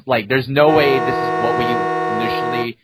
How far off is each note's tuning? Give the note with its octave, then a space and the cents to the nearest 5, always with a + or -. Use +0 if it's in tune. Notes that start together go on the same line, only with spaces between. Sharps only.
E3 -30 F#4 -15 A#4 +0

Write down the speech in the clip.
like there's no way this is what we initially